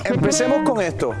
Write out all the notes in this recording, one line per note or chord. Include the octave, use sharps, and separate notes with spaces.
B3
C3
D#3
C#4
D#4